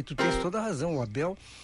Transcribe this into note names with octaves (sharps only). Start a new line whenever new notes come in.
F3 C4 G4 A#4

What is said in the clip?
E tu tens toda a razão. O Abel,